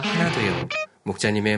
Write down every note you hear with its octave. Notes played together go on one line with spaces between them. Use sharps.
G#3 A3
C2 F3
D5 D#5